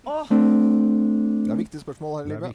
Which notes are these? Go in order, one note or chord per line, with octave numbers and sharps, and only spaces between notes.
A3 C4 D4